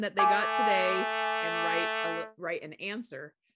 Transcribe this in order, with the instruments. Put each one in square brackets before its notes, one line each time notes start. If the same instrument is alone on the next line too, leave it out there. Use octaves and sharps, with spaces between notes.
[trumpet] A3 [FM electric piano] G#5 D6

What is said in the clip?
that they got today and write a write an answer